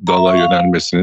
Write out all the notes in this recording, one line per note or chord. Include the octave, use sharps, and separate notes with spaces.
A#5
E5
C#6
F5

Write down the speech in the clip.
dala yönelmesinin